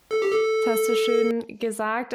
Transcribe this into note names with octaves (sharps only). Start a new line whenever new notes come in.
A4
G4
A4